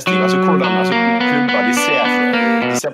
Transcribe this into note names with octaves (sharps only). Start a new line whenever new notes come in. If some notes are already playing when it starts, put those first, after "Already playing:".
F#3
F#3
A#3
B3
B3
D4
B3
A#3
B2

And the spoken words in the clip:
Stig. Altså hvordan altså, Klubber de ser, de ser